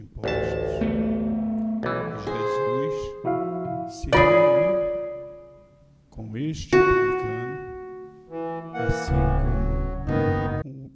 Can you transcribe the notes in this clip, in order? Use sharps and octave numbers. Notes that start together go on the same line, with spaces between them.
A1 D2 A5
A3 B3
B1 E3
G#4 C5
F3 E4 F#4 E5 F5
F4 G#4 C#5 D5
F#4
E3
E3 A#3 F#5
D1 A2 C#3 E3
F#3
F#1 G#2 D#3 B3 D#4